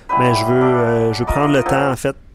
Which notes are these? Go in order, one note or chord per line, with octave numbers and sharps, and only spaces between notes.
E3 F#3 G3 B4
A4 D5 D6
F4 A#4 D#5 D6
A#2 F3 F#3 A4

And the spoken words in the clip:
mais je veux, euh, je veux prendre le temps, en fait,